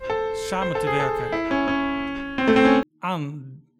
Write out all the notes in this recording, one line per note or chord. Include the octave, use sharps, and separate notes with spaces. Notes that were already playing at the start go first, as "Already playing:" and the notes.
Already playing: C5
A4
C5
A4
G#4
A4
E4
C#4
C#4
C4
A3
C4
C#4